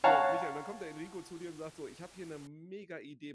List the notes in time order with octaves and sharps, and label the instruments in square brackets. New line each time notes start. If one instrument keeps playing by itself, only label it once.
[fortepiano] C#5 F5 F#5 A5 A#5